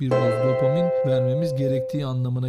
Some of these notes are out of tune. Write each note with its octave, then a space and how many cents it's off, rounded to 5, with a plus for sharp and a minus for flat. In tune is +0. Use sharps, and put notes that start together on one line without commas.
G4 +0 C5 -15 E5 +0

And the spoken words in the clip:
bir doz dopamin vermemiz gerektiği anlamına